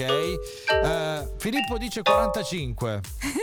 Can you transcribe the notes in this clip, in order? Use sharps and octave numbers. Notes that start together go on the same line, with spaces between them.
G#4 B4 D6
G4 A4 D#5 A5 G6 D7
G5 A#6 E7 F7
C5 D5 G#5 A#5 C#6 D#6